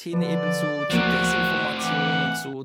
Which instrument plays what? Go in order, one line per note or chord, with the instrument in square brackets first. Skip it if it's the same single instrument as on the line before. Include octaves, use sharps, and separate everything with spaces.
[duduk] D3 [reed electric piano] F3 B4 [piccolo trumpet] D5
[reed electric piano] C#2 F3 A#3 [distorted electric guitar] A2 C4 [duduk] F#4
[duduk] E3 [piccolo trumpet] F#5 [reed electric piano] D6